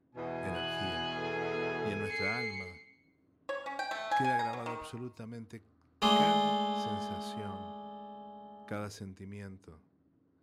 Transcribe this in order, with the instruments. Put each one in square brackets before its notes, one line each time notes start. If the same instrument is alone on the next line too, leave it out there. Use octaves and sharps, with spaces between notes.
[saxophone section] E2 B2 [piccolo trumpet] G#5
[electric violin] F#6
[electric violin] G#4 [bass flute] A4
[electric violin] C7 C#7
[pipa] C#5
C#4
G5
A3
G#5
G#5
A#5
F#3
D#3
[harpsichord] G#3 A3 D4 C6